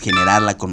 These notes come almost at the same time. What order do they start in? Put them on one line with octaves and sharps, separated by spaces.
A6 D6 E6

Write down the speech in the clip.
generarla con